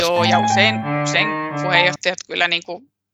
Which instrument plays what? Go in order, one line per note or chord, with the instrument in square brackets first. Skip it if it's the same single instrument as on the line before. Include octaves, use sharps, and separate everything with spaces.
[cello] A2 [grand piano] A5
[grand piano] G5
G#5
G#5
[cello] A2 [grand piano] G5
[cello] D3
D#3
D3
[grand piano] A5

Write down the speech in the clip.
joo, ja usein, usein puheenjohtajat kyllä niin kuin